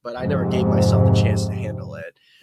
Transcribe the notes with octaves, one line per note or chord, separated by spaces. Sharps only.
F2 G#2 C3